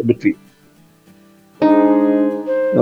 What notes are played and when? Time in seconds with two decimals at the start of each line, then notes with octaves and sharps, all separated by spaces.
1.62 G#3 D4 D#4 G#4 C5
2.47 C5